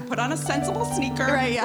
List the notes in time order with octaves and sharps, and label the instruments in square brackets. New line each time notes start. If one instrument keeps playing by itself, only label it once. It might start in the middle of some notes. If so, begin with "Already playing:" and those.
Already playing: [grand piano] B3
D3
D3
F#5
E2 E5
D5
D3 F#5
A#5
E2 G5
D3
E2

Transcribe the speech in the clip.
Put on a sensible sneaker. Right, yeah.